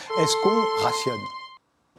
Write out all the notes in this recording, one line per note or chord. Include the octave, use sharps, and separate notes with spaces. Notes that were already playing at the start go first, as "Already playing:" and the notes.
A4 C6